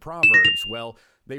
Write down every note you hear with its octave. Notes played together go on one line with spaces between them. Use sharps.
E7
A#6
F7